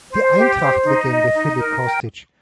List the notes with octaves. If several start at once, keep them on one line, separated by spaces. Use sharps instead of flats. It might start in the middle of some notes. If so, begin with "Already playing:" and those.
C5
G4
C5
D#4
D#5
D#4
A#4
G5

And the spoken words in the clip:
die Eintracht-Legende Philipp Kostic.